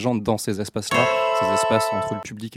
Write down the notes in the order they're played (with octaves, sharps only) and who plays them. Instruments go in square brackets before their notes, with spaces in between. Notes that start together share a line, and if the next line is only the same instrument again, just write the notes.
[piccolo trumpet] A4 [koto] C5 C#5 [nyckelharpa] E5 B5